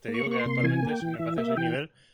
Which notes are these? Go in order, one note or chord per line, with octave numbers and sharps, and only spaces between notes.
A#3
C#6
A#3
C#6
C6
C3
E3 G#5
A#3
G5
E3
E5
E3
A#3 E5
E3 G5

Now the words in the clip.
Te digo que actualmente es- me parece que soy nivel